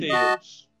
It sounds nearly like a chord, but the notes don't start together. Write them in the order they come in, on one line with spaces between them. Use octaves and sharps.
D#5 F#4 A5